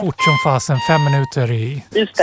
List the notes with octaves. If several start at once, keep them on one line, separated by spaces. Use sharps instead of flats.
C6
A#5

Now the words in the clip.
det fort som fasen. Fem minuter i Just det.